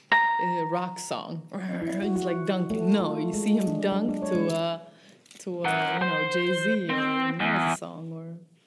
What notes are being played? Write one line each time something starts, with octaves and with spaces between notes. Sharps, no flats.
A#5
E4
F#4
F#4
A3
F4
G#3
D4
F#3
D4
C#5
G#3
A#4 F#5
C5
C4
E2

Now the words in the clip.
a rock song. He's like dunking. No, you see him dunk to a, to a, you know Jay Z or Nas song or